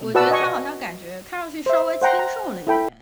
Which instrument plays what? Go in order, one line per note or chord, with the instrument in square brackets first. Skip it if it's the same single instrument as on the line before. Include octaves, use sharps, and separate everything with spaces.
[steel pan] F#4 B4 D5 F#5 A5 E6
D#5 G#5 C#6
C5 E5
C5 F#5 G5 A#5 C6
A#5
E4 A4 G5 B5